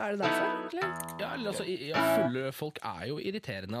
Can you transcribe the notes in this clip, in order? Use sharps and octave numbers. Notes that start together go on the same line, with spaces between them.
F#3 B3 D#4 E4 A4
E2
A2 E3 C4 C#4 E4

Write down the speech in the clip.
Er det derfor? Eller? Ja, eller altså, ja, Fulle folk er jo irriterende.